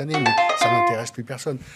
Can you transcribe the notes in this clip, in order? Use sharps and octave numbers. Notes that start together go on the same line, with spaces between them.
F#4
A5
F4
D#5
F4